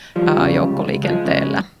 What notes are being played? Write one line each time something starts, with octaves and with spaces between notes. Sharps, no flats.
F3 G3
C#3
C#2
C#2
F3 G#3
C#3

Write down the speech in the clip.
joukkoliikenteellä–